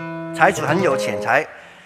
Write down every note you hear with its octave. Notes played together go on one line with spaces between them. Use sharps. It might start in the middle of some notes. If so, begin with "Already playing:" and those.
Already playing: E3
D#3
E3
F3
G#3